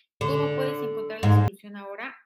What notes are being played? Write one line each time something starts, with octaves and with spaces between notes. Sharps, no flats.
D3
G#2